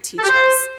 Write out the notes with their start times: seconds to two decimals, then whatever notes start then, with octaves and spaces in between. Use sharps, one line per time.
0.18 A4
0.23 G4
0.28 C5